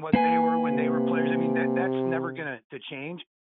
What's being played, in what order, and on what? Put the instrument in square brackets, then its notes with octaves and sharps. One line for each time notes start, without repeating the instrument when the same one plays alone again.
[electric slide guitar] A#3 B4 G#5
[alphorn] C3